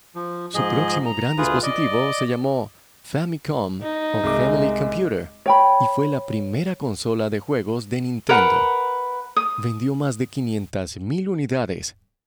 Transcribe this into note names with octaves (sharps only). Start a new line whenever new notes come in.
F3
G#2 F3 G#4 D#5
A#5
D2 F4 G#4 B4 D#6
D5 D#5
D#4
C2 G#3 G#4 D6
C#5 G5 B5
A#4 B4 F#5
D#6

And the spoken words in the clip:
Su próximo gran dispositivo se llamó Famicom o Family Computer y fue la primera consola de juegos de Nintendo. Vendió más de 500.000 unidades,